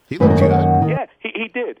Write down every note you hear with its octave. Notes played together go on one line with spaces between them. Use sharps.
F#2 D#3 A#3 B4
A#4
C#5
F#5
D#3